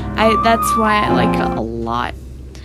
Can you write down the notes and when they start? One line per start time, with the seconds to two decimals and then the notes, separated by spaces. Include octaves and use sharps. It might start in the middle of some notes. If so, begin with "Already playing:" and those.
Already playing: G#1 G#2
0.21 D6
0.42 D#6
0.63 D6
0.85 C6
1.06 A#1 A#2 F3 C4 G#5
1.27 G5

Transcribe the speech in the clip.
I that's why I like it a lot.